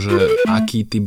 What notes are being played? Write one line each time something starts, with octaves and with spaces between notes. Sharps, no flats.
F4
A#4
A4
B4
A3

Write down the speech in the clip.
že aký typ